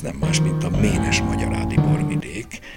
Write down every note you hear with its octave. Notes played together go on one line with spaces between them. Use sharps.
D#3 F3
F#1 C3
A1 F#2
D3 D#3 F#3 G#3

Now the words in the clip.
nem más, mint a Ménes Magyarádi borvidék,